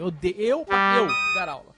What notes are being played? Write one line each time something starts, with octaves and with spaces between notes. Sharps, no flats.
G3
D#6